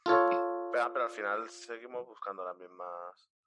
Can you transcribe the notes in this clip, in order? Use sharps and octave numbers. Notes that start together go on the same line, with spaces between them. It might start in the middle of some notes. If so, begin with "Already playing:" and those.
F4 A4 C#5